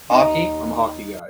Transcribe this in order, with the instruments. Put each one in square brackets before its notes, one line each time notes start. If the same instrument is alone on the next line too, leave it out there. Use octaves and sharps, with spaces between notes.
[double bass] D#2 [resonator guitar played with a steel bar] D#4